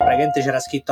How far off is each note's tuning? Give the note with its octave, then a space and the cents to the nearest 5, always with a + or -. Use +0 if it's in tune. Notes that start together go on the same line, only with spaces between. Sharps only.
F5 +15